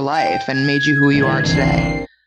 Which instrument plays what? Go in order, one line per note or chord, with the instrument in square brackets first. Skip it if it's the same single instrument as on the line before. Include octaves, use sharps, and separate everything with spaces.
[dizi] G5
G#6
[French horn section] E2 [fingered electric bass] A#2 D3 G#3
[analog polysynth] G1 C7 [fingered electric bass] C2 D#3 E3 [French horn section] A#3 C4 D4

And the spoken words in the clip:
life and made you who you are today?